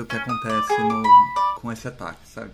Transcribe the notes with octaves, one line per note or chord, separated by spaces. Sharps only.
C#4
D#6
D5
G#4
D6
B5
D5